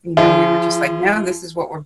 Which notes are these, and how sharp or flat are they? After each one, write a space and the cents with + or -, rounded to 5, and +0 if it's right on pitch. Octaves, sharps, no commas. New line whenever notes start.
F3 -15 E4 +45 G#4 -10